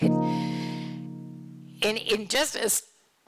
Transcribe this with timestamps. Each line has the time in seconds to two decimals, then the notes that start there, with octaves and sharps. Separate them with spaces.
0.02 C#3 F3 A#3 D#4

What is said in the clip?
And and, and just as